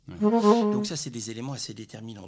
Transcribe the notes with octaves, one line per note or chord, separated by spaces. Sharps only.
G#3
A#3
G#3
A#3
G#3